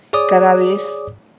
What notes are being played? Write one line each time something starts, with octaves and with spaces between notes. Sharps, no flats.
G#4 C#5 D5 D6 D#6